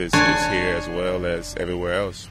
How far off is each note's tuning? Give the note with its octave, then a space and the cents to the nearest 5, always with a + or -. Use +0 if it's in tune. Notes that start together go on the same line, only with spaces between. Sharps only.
D4 +20 C#5 +0 G#5 +15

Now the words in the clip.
is, is here as well as everywhere else.